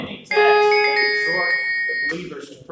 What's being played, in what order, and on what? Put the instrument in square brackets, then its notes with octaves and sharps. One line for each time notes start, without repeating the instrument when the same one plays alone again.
[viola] G#4 [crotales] C7
[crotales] C#7
C7
A#6 C#7
A#6